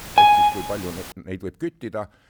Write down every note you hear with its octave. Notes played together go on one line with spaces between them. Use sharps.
G#5